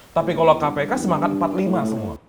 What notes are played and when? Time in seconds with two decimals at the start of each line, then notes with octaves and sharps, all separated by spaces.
0.19 A2
0.33 E2
0.48 E2
0.62 G2
0.78 G2
0.92 E2
1.07 G2
1.66 A2
1.80 A2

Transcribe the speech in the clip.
Tapi kalau KPK semangat 45 semua.